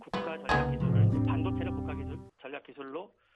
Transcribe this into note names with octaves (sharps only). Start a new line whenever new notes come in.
E3 G3 B3
C2 C#3 A#3 B3 D#4 G#4
A1 G#2 C3 F3 G#3
E1 G3 C4 D4